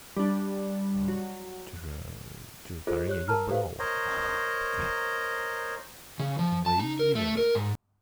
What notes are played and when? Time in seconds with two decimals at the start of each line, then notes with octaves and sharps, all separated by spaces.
0.17 G3 D4
1.08 F#3
2.87 F4 G#4 A4 C5 D#5
3.07 G4 C#5 F#6
3.28 A#4 A5 A#5 F6
3.49 G4 A4 B4 C5 F5
3.79 A#4 C5 C#5 D#5
6.20 C#3
6.39 F3
6.66 A5
6.79 D#4
6.99 A#4
7.15 A3
7.37 A#4
7.55 G#2